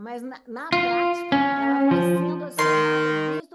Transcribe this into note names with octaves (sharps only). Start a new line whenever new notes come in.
F4
C#4
F3
D#3 C6